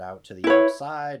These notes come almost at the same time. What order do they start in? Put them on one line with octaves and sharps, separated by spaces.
E4 B4 C#5